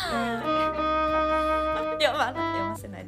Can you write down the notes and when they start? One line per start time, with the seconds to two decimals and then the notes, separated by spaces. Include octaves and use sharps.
0.12 A#3
0.44 D#4
0.76 D#4
2.36 E4